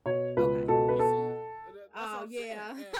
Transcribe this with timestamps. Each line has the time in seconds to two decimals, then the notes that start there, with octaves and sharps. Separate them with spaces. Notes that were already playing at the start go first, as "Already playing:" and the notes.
0.06 B2 C#5
0.37 C#2 B4
0.68 B2 A4
0.88 B4
0.99 A4